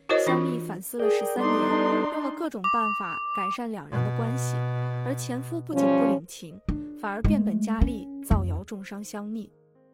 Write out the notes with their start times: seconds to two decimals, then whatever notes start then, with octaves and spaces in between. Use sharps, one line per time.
0.09 E4 F#4 A#4 C5 C#5 D#5
0.26 E3 D4 F4
1.00 G#4 A#4 D5 G5
1.37 G3 B3 D4 D#4 A4 C6
2.64 D6
3.91 B2
5.72 F3 G3 C#4
6.69 D4
7.24 G#3 A3
7.81 C#4
8.31 F2